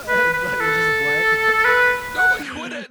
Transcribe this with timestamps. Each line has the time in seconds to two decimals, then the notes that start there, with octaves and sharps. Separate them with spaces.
0.09 B4
0.34 B4
0.61 A4
1.65 B4
2.18 F#5